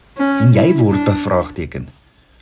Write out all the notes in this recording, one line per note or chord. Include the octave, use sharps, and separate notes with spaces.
C#4
E4
D4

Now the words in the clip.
en jy word bevraagteken.